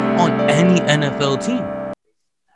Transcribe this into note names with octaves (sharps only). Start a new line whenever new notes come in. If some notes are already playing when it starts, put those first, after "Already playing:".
Already playing: C2 C3 A3 D4 A4
D5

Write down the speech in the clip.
on any NFL team.